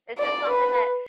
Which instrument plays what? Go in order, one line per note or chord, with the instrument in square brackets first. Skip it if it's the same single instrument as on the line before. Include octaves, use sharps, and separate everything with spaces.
[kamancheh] D5
B4